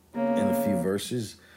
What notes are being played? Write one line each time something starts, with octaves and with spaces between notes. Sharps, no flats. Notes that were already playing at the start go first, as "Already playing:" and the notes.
C#3 A#3 B3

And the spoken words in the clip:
in a few verses.